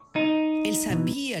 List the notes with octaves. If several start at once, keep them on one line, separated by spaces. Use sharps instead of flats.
D#4
B2 E3